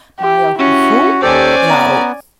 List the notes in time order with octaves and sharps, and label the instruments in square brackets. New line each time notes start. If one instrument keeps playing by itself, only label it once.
[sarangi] G4
[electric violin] C#4 [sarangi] E4 [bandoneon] F#4
[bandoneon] D#2 G4 A4 [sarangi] C#4 [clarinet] C5 [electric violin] D5 G#5
[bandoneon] B3 [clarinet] A#5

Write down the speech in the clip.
Maar jouw gevoel, jouw,